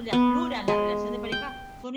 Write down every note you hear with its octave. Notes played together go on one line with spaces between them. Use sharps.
B3
G#3
G5